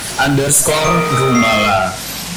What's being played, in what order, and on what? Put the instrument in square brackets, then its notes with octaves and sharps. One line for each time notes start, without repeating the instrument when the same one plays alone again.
[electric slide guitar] A#4 D#5 E5
[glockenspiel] D#6 D7
E6
C#6 C7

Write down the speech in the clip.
underscore Rumala.